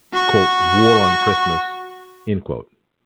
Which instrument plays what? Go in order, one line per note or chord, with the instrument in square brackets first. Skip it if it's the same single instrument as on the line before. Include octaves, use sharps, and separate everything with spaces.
[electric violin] F#4 C#6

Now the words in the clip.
quote war on Christmas, end quote.